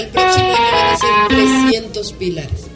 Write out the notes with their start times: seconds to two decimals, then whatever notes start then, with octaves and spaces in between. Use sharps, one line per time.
0.17 F#4
0.54 A#3 A#4
0.72 E4 G#4
1.02 G#4 C6
1.30 C4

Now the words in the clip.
el próximo año van a ser 300 pilares.